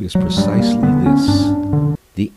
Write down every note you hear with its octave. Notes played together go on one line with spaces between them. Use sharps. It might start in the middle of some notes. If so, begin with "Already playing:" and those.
F#3
G2 G3
A#3
D3 B3
C#4
G2 D4
D3